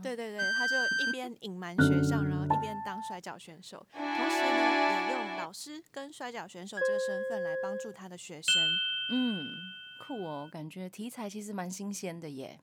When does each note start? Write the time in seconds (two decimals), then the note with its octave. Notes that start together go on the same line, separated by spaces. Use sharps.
0.39 G6
1.78 F#2 D3 F6 F#6
2.50 A5
3.96 D4 E4 F#4 G#5
6.77 C5 G#6
8.48 F#6 E7 G7